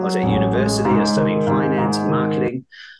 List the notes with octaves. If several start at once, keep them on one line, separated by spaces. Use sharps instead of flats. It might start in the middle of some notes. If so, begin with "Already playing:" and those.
Already playing: F#3
A1
G#3
G#2
D#3
G#2
G#2
D#3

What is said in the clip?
I was at university. I was studying finance and marketing,